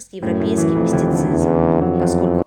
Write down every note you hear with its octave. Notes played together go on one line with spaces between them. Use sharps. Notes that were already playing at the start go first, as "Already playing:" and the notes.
F#2 A2
A2
E3
F1 F2
D#2
D3
E2 C#3
E3
E3
F2 F#3
E2